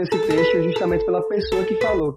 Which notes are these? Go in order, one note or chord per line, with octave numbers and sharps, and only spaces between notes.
A4
A4
B4
A4
A4
B4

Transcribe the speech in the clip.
esse texto justamente pela pessoa que falou,